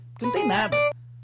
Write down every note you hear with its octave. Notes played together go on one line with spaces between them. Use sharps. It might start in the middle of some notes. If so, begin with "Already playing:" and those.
B4
G#4
E4
D4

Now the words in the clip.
Porque não tem nada.